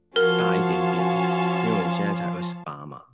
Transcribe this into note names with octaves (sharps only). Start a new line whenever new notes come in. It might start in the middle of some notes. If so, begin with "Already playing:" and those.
F3 C#4 F#4 A#4 F5 A5